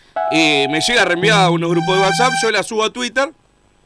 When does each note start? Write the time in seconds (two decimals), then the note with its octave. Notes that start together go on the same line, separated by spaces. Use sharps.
0.16 E5 F#5 G#5
1.23 E3
1.69 G5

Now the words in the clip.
Eh, me llega reenviada a unos grupos de WhatsApp, yo la subo a Twitter,